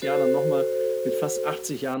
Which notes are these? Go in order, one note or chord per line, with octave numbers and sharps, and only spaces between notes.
F#4 A4 C5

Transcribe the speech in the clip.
Jahr dann nochmal mit fast 80 Jahren